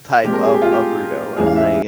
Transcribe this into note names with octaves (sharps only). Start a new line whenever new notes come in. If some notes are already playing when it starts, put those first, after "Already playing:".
A#2 F3 G#3 C4 G4
A#4
G#4
G4
F4
G4
E2 E3 G3 C#4 G#4
F5
E5